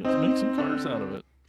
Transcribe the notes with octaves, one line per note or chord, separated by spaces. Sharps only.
C4 D#4 C5
D3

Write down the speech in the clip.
it, make some cars out of it.